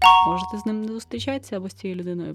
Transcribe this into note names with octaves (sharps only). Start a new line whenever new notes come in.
F#5 A#5 C#6